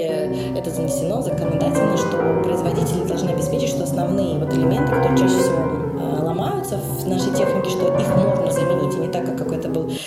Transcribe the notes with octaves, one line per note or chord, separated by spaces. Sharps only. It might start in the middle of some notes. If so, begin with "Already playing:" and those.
Already playing: D5
F#3
C2
C2
C2
C2
D5
C#3 C#5
E3
D2
E1 D5
C#3 D5
E3 D5
D#3 C5
G2
B4
G2
A1 A#4
F#3
A1
D#2 G#4
D#2 A4
G#4
F#3 A4
D3 B4
D#2 C5
D#2 C#5
C#3 C#5
G1
F2
F2 D5
G1
G1
C3 B4
C#2 B4
C#2 B4
C#2 A#4
C3
B4
F#3
B4
C#3 C5
E1
A#4
C#3
C#3 A4
E2 G#4
G4
E1 F#4
C#2 G4
C#2
C#2
C#2
C#2
C3
F#1 B4
D#3 C#5
C5
D#3
F#3
F#1 C#5
F#1 D5
D2 C#5
D2
C#5
C#3
C#3 C5
F#3
F#3
F#1 B4
C3
E2
A#4
E2 A4
C3
G#4
C3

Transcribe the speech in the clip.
э, это занесено законодательно, что производители должны обеспечить, что основные вот элементы, которые чаще всего э, ломаются в нашей технике, что их можно заменить, и не так, как какой-то был